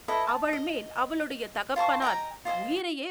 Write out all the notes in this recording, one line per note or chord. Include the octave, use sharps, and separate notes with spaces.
E4 A4 B4 D#5
A5
D#5
F4 C5 A5 C#6
D#5 G5 G#5 A#5
F4 C5 D#5 G#5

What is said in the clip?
அவள் மேல் அவளுடைய தகப்பனார் உயிரையே